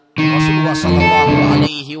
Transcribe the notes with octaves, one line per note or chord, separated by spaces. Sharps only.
D#3
F2
A4
C2 D3